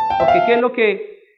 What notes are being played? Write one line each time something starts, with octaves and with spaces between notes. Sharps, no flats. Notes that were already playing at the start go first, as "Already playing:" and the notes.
Already playing: A5
G5
E5
F5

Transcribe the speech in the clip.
Porque ¿qué es lo que,